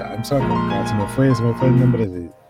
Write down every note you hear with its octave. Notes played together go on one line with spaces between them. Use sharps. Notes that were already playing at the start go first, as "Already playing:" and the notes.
Already playing: A#1 G#2 G5
A#1 A#2 F3 G#3 A#5
A#5
C6
G#5
G#5
A#5
C6
A#1 A#2 F3 A#5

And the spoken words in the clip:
Ah, con K, se me fue, se me fue el nombre de.